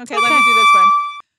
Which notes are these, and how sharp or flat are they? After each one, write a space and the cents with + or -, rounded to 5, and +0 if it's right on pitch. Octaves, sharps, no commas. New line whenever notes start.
D6 -15